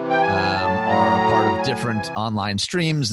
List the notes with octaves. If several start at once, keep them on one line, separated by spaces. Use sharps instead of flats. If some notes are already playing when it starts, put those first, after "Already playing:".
Already playing: C3 E3
G5
G#5
A2 F#3 A5
A#5
G#5
C3 E3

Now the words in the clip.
um, are a part of different online streams.